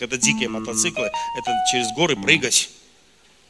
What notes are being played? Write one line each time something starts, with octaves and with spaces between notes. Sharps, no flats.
A3
A2
A2
D#5
A#5
F#5
G2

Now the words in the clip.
Это дикие мотоциклы, это через горы прыгать.